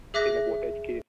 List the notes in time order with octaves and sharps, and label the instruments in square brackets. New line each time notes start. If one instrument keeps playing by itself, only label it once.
[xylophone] G#4 E5 D6 F#6 A#6